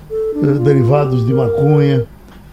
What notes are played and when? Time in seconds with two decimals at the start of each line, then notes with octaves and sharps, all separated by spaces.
0.10 A4
0.34 D4
0.58 F4
0.94 G4
1.30 A#4